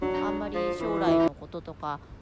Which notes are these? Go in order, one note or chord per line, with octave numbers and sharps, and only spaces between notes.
F#3 D4
F3
E3
E4